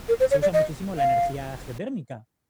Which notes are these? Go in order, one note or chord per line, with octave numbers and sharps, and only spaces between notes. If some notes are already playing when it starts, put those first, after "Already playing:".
A#4
C5
C#5
D5
D#5
F5